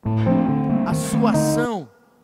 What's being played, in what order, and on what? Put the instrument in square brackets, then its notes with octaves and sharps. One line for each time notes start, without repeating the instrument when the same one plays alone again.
[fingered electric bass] A2 [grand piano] A3
[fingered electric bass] F3 A#3 D4 [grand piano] C4
[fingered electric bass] D3
G3 A#3
D#3
A3 C4
[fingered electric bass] D3 [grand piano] D#4